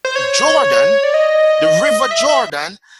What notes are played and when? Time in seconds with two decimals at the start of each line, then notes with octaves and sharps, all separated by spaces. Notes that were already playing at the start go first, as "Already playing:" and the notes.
0.05 C5
0.16 C#5
1.03 D5
1.14 D#5
2.03 D#5
2.11 E5
2.28 E5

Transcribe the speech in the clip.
Jordan, the river Jordan,